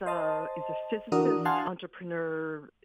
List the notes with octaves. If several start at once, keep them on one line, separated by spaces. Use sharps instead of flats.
C5 D#5 A5
E3 D4 F#4 A#4 D#6
F5 F#5 G#5 A5 C6 F6